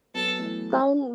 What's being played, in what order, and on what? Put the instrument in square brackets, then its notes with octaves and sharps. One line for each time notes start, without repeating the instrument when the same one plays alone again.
[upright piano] F#3 B3 [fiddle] A4
[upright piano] E3 A3